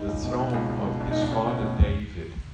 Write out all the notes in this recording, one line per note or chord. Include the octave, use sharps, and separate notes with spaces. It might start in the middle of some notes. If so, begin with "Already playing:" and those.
Already playing: D#4
C#2
B2
B2
C#2
C#2
B2
B2 D4
C#2 D#4
D4
C#2 C#4
B2
A2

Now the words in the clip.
the throne of his father David